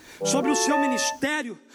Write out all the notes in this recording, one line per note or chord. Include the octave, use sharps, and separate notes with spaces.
G2 E3 G3
F4 F#4 A4 A5
C#5 D#5 A5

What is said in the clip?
sobre o seu ministério,